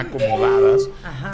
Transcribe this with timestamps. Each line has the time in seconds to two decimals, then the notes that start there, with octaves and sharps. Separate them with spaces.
0.19 C#5
0.27 G5
0.35 G4